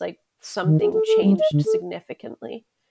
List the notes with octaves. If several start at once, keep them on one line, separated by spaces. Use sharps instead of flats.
D#3
G#4
A4
A4
G3
D#5
D3
A4